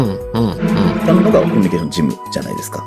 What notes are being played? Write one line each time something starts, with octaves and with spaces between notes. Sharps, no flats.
E3 F3 G#3 A3 E4 F4